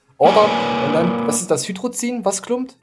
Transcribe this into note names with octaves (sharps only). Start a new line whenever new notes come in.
A#3 A#4 B4 C#5 D5 G#5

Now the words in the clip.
ordern und dann, was ist das, Hydrozin, was klumpt?